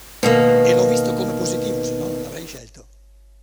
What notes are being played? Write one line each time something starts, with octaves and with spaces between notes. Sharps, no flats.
B2 D#3 A#3